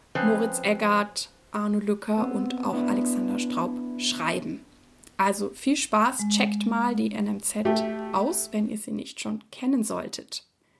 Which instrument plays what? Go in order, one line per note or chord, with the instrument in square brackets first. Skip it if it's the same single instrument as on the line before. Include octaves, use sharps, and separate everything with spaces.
[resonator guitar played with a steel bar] F3 C4 C#4 B4 C5
[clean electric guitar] B3 C4
B3 D4 E4
[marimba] G#3
[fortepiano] A3 G4